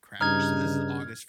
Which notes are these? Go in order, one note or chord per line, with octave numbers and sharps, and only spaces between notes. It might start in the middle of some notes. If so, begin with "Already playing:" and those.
G2 C#3 D#4 F6 G#6